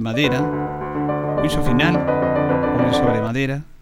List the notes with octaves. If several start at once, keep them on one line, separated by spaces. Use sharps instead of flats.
D5
D2 B4
D3
D2
D3
D2
D3
D2 D5
D3
D#5
D#2 D5
D3
D#2
D3
F2 D5
D3 B4 D#5
F2 D#5
D3 D5
F2 B4
D3 D5
F2 D5
D3 D5
B4 D#5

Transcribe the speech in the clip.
madera, juicio final, óleo sobre madera,